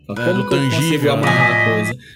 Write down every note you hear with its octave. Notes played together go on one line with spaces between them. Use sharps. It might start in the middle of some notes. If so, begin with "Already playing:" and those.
B4
A2 F3 D5 D#5 G#5 B6